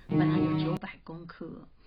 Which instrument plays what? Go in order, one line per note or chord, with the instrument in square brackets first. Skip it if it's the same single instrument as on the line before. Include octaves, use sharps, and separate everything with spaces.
[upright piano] D#3 [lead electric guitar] F#3
[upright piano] D#3